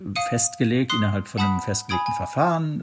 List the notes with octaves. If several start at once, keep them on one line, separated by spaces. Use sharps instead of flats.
F5 D#6 C#7 D#7
C6 D#6 F#6 C7
F#5 A5 B5 D#6 F#6 B6
G#5 B5 D#6 G#6 D7
G#5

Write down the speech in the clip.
festgelegt innerhalb von einem festgelegten Verfahren.